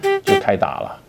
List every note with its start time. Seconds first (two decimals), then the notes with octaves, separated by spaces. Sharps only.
0.03 G4
0.27 G4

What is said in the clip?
就开打了。